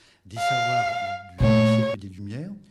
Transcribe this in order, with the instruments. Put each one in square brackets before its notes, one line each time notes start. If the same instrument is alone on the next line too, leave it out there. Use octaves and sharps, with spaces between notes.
[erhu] F5
[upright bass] A#2 A3 [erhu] C#5